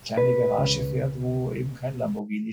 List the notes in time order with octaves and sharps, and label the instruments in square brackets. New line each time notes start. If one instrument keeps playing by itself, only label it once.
[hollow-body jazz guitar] B4
[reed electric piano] C#2 C#3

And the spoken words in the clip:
kleine Garage fährt, wo eben kein Lamborghini